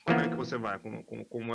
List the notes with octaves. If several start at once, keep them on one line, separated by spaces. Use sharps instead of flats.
E3 F3 A#3 B3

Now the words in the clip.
como é que você vai? Como, como, como